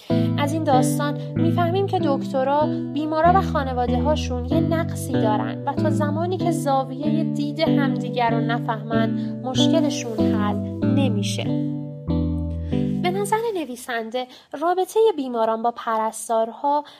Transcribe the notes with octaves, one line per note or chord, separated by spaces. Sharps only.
A2 E3 B3 E4
D3 B3 D4
A2 E3 B3
B2 G3 E4
B2 B3 E4
E2 E3 B3 E4
E2 E3 B3
G2 D3 B3 E4
B2 B3 D4
A2 G3 E4
D3 B3 E4
D3 A3 D4
D3 G3 B3 D4
D3 B3 D4
B2 A3 D4
B2 B3 D4
G2 G3 B3 E4
A2 G3 D4
D3 B3 D4
E2 E3 B3 D4
D3 G3 B3